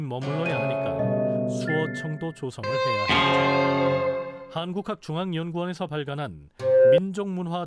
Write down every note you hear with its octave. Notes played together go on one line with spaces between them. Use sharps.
C3 F#3 C#4
C#3 A3 D#7
B2 G3 B4 D#5
F6 A6 C7
C5
F#2 C#3 F3
C3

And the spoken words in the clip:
머물러야 하니까 수어청도 조성을 해야 했죠. 한국학중앙연구원에서 발간한 민족문화